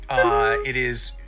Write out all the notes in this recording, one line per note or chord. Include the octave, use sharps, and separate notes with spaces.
C5
F4
G#4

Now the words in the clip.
Uh, it is